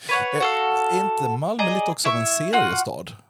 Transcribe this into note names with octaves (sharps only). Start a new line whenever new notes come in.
B4 C#5 F#5
F#4 A4 F5
G#4 D5 D#5 A#5
E4 E5 C#6
F4 F#4 F#5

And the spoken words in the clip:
Eh, är inte Malmö lite också av en seriestad?